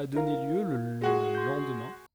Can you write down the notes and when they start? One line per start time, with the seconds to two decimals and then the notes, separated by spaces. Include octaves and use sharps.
0.15 E4 A#4 F5
1.01 G#3 F#4 G#4
1.35 C6 G6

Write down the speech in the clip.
a donné lieu le, lendemain,